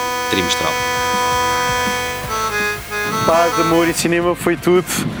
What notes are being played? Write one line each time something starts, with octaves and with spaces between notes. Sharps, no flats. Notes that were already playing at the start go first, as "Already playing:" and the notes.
Already playing: B3
A3
G#3
G#3
A3
B3
A3
B3